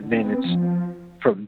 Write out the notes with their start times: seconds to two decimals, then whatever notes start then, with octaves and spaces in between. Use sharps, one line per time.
0.02 D3
0.13 C4
0.24 B3
0.34 C4
0.45 F3